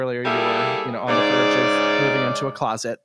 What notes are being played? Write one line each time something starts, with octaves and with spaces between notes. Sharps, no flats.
G3 A#3 E4 G#4 A4
G#2 C#3 D#4 D5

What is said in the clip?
earlier, you were you know on the verge of moving into a closet.